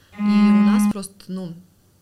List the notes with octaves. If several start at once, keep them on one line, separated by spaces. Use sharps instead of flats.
G#3